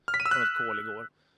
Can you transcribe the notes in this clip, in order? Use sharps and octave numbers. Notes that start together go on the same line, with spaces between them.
F6
B6
D#7
E6
F#6